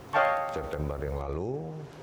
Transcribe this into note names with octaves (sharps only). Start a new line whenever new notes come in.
C#5 D#5 F5 G5 A5 C#6